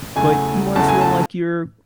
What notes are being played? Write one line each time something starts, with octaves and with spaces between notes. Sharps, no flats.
E2 C#3 F#3 A3 G#5
E2 C#3 F#3 A3 A5
G#5
A5